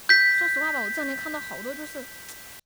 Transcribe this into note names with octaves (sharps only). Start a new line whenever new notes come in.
G6 B6